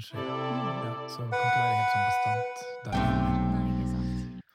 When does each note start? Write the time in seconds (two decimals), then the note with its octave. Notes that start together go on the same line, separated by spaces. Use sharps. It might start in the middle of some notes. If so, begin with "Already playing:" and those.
0.14 C3 E4 A4 D5
1.32 B4 F#5
2.92 B1 C3 A3 G5